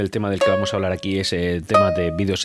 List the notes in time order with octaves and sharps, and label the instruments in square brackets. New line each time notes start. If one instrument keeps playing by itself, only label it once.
[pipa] C#5
D#5